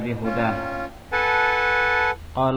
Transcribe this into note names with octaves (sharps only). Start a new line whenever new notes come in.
C#4 F4
A4 B4 F#5 G#5 A5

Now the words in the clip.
بهداه. قال